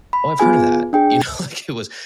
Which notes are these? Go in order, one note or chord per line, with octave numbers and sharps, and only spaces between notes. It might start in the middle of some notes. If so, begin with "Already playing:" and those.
B5
B3 F4 G#4 G#5
D4 G#4 G5